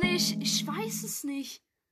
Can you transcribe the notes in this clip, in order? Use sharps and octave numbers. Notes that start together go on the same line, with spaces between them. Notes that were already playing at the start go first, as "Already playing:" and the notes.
E3 G#3 A3 C#4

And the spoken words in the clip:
nicht. Ich weiß es nicht.